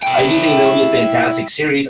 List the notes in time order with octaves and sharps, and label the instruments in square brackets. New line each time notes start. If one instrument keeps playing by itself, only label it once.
[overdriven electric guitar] E4 G5